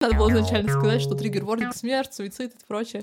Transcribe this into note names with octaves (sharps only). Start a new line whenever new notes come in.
C#2
F#2
C#3
B3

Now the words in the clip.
Надо было изначально сказать, что триггер-ворнинг, смерть, суицид и прочее.